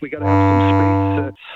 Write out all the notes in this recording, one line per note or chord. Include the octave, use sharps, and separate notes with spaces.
G2